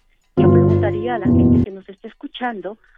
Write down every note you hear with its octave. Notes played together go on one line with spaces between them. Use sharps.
G1 G2 D3 F4
F#1 E2 B2